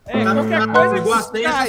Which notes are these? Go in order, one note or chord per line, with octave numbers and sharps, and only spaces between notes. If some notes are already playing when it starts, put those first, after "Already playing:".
A2 A3
B4 F#5 C6 F#6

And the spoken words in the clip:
É, Tá qualquer gato. coisa Pegou a teia cai.